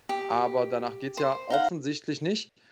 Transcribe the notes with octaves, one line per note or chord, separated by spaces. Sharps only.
G4
C5
D#4 F5 F#5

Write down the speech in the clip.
Aber danach geht es ja offensichtlich nicht.